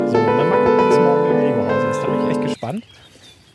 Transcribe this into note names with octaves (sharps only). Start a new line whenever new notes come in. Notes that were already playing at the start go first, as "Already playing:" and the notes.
Already playing: D3 G#3 B3 D4 F4
D3 A4
B4
A4
G#3 B3 D4 B4
A4
B4
D3 A4
G#3 B3 D4
D3 C5
G#3 B3 D4